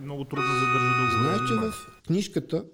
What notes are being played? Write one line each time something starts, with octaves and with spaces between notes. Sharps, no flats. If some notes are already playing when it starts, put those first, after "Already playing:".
F#4 D#6